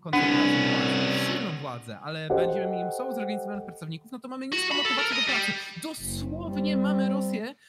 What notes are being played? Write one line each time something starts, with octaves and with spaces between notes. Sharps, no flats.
C2 B3 C#4 D4 F#5
G4 A4 C5 D#5 F#5
F#4
B5
A4
A#4
D#5
G3
F#1
G3 C4